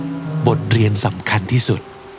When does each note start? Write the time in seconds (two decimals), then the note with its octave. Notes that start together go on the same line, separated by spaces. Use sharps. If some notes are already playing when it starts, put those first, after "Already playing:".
Already playing: C#3 E3
0.23 D#3
0.56 G#2